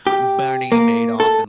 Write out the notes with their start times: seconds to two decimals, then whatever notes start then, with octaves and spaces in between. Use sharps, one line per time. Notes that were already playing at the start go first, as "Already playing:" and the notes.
0.07 G4
0.72 A#3
1.20 A4